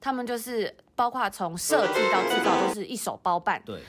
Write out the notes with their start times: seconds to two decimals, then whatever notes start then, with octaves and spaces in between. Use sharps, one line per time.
1.70 D3
1.82 D#3 F#3 G4 B4
1.95 F#4 A4 A#4 C5
2.14 C#3 A#3 E4 F4 G#4 C5
2.30 E2 F3 B3 B4 F#5
2.43 A2 C3 D#3 G#3 B3 C4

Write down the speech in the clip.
他们就是包括从设计到制造都是一手包办，对。